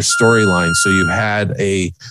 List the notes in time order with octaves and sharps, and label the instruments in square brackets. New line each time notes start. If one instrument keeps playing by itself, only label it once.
[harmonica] F6